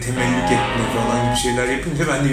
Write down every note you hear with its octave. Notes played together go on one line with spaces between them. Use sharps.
F2 G#5
A5
G#5
C3 E3 G#3 C4
A#5
A5
B2 G#5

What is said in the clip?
temellük etme falan gibi şeyler yapınca ben de